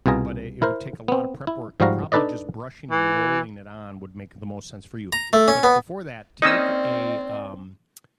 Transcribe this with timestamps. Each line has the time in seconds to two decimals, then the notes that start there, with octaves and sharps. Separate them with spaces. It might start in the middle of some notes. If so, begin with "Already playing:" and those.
0.06 C2 B2 F4 G#4 A#5
0.62 E4 A#4 C5
1.08 B3 C4
1.47 E4
1.80 G#2 F3 G3 F#4 F5 A#5
2.12 D4 D#4 A4 B4 D5 D#5
2.91 E3
5.13 A#5
5.33 A3
5.48 C#4
5.63 B3
6.42 A#3 C4 C#4 D#4 D5 D#5 E6